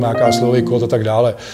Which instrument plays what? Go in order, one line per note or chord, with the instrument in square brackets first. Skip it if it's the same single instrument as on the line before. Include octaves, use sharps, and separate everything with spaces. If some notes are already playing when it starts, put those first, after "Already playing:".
Already playing: [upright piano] C3
D#5
A#2 F5
F3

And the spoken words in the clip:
nějaká slovový kód a tak dále.